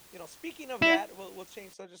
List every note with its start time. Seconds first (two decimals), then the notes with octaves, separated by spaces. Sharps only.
0.82 E4